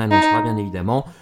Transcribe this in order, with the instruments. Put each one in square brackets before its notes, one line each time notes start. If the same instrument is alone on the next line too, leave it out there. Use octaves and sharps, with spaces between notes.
[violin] D#4